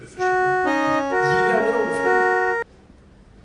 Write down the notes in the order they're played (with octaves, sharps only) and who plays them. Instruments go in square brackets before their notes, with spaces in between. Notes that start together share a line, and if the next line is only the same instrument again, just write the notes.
[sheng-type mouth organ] F#4
C#4 D#4 D#5
F#4 A#4
C#4
F#4